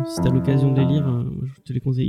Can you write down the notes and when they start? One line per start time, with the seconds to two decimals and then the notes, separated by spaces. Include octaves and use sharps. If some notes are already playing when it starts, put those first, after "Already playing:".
Already playing: E4
0.17 F2
0.48 D3
0.78 F2